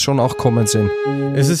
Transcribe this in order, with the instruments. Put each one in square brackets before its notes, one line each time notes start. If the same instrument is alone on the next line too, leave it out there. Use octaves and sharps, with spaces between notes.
[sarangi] G#4
[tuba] C#3